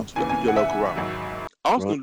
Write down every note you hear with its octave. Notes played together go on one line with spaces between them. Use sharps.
D#2 C#3 E3 G#5
G#5
F#5
E5
G#1 G#2 F#3